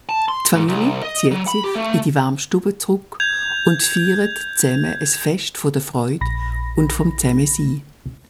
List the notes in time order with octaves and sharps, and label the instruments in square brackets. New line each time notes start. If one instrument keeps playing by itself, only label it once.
[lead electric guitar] A5
C6
G#2
C2
D#5
F#3
B5
G4
A3
[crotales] G6 G#6 F7
[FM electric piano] A#1 B5 A#6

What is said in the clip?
Die Familie zieht sich in die warme Stube zurück und feiert zusammen ein Fest von der Freude und vom Zusammensein.